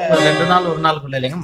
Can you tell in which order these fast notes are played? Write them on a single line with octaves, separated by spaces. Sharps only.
D#4 C#5 G4